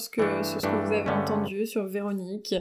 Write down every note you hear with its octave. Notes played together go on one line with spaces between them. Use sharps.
G2 E3 A3 D4
G2 E3 A3 D4
G2 D3 A3 C#4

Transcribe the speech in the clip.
ce que sur ce que vous avez entendu sur Véronique.